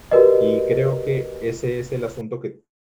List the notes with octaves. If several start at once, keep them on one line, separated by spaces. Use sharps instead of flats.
F#4 G4 A#4 B4 D5 D#5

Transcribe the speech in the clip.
Y creo que ese es el asunto que